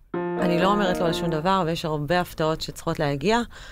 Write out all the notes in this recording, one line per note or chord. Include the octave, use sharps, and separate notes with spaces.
F3
A#3 D#4
F3
A#3 D#4
F3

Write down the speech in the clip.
אני לא אומרת לא לשום דבר, ויש הרבה הפתעות שצריכות להגיע.